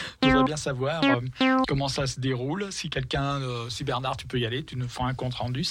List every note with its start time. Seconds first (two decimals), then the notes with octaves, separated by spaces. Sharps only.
0.22 C4
1.02 C#4
1.41 C4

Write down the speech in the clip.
voudrais bien savoir euh, comment ça se déroule. Si quelqu'un, si Bernard, tu peux y aller, tu nous feras un compte rendu, ce